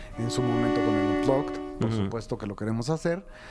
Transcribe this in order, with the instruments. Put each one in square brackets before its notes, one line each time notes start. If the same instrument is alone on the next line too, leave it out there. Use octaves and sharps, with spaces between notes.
[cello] D4 F#4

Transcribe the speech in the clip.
en su momento con el Unplugged, por supuesto que lo queremos hacer.